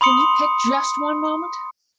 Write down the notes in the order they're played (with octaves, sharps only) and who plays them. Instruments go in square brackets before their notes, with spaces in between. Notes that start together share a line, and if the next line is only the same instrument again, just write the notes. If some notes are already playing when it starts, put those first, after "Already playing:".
[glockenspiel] B5 C6 D#6 C#7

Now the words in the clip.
Can you pick just one moment?